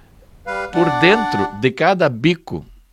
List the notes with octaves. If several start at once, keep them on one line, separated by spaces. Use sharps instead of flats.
G3 B4 F5
D4 D5 F#5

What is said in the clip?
Por dentro de cada bico,